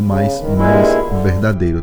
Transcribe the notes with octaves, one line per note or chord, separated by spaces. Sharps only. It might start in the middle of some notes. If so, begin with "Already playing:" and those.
C#3
D#3
G2 A#2 G#3 E4
D3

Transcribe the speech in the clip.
mais mais verdadeiro,